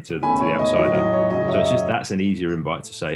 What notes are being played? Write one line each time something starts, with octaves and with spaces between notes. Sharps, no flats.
E2 D#3 A3 C#4 G#5 B5
C#5
D#5
A2 F#3 C#4 D#5
D#5
C#5
F#2 C#3 F#3 C#4 D#5
C#5 E5
D#5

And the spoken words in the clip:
to the, to the outsider. So it's just that's an easier invite to say.